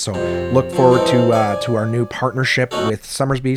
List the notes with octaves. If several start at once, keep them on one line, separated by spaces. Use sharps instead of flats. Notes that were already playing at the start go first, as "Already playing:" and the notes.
F2 C3
F3 C4
E3 C4 D#4 A4
D5 G#5
A3 C#4 D#4 F#4 A4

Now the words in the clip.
So look forward to uh, to our new partnership with Somersby.